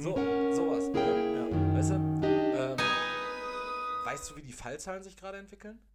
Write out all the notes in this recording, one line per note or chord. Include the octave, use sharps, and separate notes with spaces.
C#4 A#4 F#5
A#3 E4 G#4 A#4 C#5 G5
F#2 D#3
D4 D#4 G4 D#5
D#4 B4 G#5 D#6